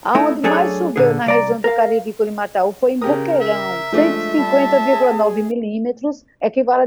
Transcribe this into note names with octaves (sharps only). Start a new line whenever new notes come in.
A3 D#4 E4
F#3 A3 D4 G#4 A4 C#5
A#2 D3 G#4
C2 D5 A#5
A#4 F5
C#3 G4 A#4 D#6
E5
F3 G#3 A3 D4
G3 A5
G#4